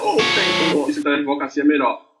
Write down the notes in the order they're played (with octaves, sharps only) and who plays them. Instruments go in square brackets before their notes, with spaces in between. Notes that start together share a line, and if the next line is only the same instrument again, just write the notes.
[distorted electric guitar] F3 C#5